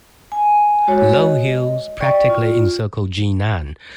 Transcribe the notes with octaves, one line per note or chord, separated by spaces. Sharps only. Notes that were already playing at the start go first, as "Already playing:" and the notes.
G#5
G#3 F#4 C#5
D#5
D5 G5 C#6
F4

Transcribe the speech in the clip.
？Low hills practically encircle Jinan,